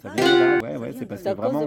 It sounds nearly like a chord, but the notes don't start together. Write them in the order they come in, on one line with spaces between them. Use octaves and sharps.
G4 F4 F#5